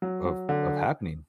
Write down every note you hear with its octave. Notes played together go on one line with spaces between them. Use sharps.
F#3
F#3
D3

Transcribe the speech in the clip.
of of happening.